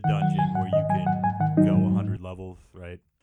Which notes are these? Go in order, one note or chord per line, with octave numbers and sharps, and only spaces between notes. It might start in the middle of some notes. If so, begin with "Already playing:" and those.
D#3 F#5
F#3 F#5
G#2 G#5
G#2 F#5
D#3 D#5
F#3 G#5
G#2 F#5
G#2 G#5
D#3 F#5
F#3 D#4
G#2
G#2